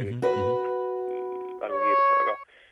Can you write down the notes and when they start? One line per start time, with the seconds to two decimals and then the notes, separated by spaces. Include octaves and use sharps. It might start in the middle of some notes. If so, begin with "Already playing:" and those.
0.22 F#4 B4
1.70 C#5